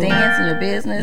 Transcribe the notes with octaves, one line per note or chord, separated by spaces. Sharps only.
A#3 G5 A6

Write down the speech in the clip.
dance and your business.